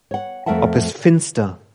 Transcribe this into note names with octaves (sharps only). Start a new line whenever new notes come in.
C#5 F#5
F2 A3 A#4 E5 F#5 A5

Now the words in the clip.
ob es finster